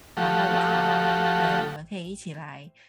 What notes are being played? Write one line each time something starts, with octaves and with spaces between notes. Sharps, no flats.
F3 A3 F#4 G4